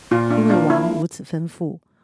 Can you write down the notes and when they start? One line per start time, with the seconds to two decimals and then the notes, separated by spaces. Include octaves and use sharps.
0.11 A#2 F4
0.31 D4
0.50 F3 A#3 D4
0.70 E4